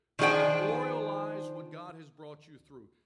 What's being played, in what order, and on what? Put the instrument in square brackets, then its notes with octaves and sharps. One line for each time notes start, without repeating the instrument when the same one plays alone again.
[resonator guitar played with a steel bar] D#3 F3 D4 G#4 C5 G5